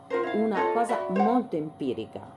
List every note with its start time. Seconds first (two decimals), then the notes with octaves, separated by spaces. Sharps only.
0.10 F4 A#4 C5
0.23 E4 F5
0.55 F4 A4 C#5 D#5
0.89 F#4 D5 E5 B5
1.16 C5 F#5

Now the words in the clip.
una cosa molto empirica.